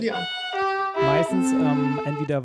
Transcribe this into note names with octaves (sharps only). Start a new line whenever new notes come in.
F#5
G4
E4 G4
C4 A4